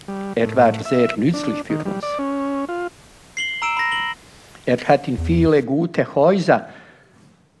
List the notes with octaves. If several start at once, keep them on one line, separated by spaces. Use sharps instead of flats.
G3
A2
E5
D4
D#3
G3
D5
C#4
F4
C7 F#7 G7
A#5 E6 D7 E7
B5 A#6
F#7 G7
E2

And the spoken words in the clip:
er war sehr nützlich für uns. Er hat in viele gute Häuser,